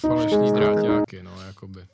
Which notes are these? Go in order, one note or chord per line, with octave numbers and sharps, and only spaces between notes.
D#4
G#3
G#3
D#4